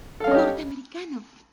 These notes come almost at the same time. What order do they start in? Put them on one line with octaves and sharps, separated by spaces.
A4 F5 C#4 D#5 G4